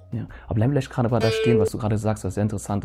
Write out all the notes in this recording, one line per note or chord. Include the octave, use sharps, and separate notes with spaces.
A3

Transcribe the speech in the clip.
Ja, aber bleib vielleicht gerade mal da stehen, was du gerade sagst, was sehr interessant